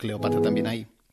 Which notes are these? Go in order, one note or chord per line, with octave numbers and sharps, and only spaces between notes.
G#2 E3 B3 G#4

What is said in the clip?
Cleopatra también ahí.